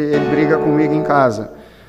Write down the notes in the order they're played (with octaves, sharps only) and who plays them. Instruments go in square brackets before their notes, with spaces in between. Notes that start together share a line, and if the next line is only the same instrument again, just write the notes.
[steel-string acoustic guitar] G#2 D3 A3 F#4 D#5